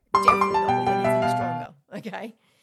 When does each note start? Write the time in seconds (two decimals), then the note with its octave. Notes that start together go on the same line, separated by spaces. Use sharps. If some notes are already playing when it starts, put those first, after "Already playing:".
0.14 G3 C6
0.28 G3 D6
0.41 C6
0.50 G3 A5
0.68 B2 G5
0.87 G3 G5
1.04 B2 E5
1.22 B2 F5
1.41 B2